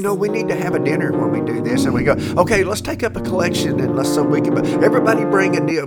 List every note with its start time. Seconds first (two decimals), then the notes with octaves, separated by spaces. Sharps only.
0.07 D#3 F#3
0.28 D#3 F#3
0.49 D3 F3
0.70 B2 D#3
0.83 F#3
0.92 D3 F3
1.13 D3 F3
1.34 B2 D#3
1.55 A#2 D3
1.72 G#2
1.76 F#2 A#2
3.15 A#2
3.25 G#2 B2
3.40 D3 F3
3.57 D3 F3
3.72 D#3 F#3
3.88 D3 F3
4.04 D3 F3
4.20 B2 D#3
4.35 A#2 D3
4.52 D#3 F#3
4.73 D3 F3
4.94 B2 D#3
5.11 D#3
5.15 D3 F3
5.31 D3 F3
5.47 B2 D#3